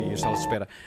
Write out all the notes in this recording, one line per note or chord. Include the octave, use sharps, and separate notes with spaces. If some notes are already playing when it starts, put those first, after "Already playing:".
Already playing: E1 D#2 D#3 F#3 A3
A5
A5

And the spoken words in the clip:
E as salas de espera.